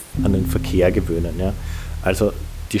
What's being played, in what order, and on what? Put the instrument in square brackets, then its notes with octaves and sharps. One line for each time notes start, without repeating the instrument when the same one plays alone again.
[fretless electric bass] D1 D#2 C4